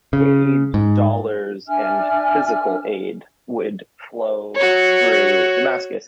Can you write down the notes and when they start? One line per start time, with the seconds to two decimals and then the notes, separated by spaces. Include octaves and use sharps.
0.13 C#3
0.74 G#2
1.67 D4 E5 G#5 F6
4.55 F#4 C#5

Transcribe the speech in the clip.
aid dollars and physical aid would flow through Damascus.